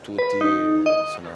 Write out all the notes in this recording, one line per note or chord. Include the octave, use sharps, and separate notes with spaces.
B4
D#4
D#5